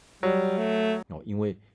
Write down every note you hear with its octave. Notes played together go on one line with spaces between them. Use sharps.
F#3 G3
A3